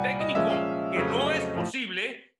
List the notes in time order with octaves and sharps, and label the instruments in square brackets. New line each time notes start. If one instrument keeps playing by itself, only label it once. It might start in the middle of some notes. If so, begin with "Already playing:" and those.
Already playing: [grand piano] C2 A#2 G3 F#5 G#5
D#5
A#2 F3 G#3 C#4 E5
F5
F2 C#3 F#3 A3 C#4
D#5
A2 F3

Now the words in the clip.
técnico? Que no es posible